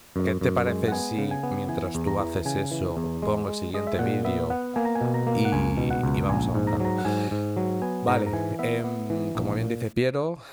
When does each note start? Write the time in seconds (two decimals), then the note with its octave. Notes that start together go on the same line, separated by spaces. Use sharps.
0.16 F#2
0.41 F#2
0.67 G#3
0.88 F#5
0.92 B3 G#5
1.18 C#3
1.31 G#5
1.43 B3
1.69 E3 G#5
1.95 E2
2.07 A#5
2.20 E3
2.45 C#3 G#5
2.71 E3
2.97 E2
3.22 G#3
3.48 G#3
3.74 G#3 D#5
3.87 E5
3.99 A#2 F#5
4.25 B3 E5
4.50 B3 F#5
4.76 A#3 G#5
4.85 A#5
4.95 G#5
5.01 B2
5.14 A#5
5.27 A#3
5.45 F#5
5.52 C#2 G#5
5.77 B2
5.91 F#5
6.03 C#2
6.29 A#1 G#5
6.54 G#2
6.67 A#5
6.80 F#3 A#5
6.98 F#5
7.05 G#2 G#5
7.31 G#2
7.57 F#3
7.82 B3 G#5
8.08 G#2 A#5
8.27 A#5
8.33 E3 G#5
8.59 B3 E5
8.84 B3
9.10 E3
9.35 A#1
9.61 A#2